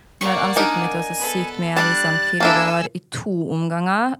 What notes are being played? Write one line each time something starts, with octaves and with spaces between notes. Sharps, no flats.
A#3 D5 F#5 C#6
D4 D#4 A#4 G#5
B3 A4
G3 D4 F#6 A6
A#3 D4 E4 A4 G#5 E6